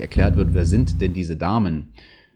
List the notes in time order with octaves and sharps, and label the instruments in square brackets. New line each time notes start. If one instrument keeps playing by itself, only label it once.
[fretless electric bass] A#1 F2 D#3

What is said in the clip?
erklärt wird, wer sind denn diese Damen?